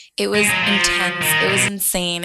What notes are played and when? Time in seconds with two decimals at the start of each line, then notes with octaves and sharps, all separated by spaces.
0.35 G#3
0.50 F#3
0.64 F3
1.21 D#3
1.50 B2